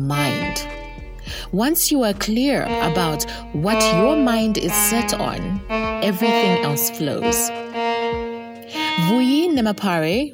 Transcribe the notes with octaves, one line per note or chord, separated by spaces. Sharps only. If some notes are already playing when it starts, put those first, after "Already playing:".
D4
A#3
A3
G#3
A3
A#3
A#3
A#3
D#4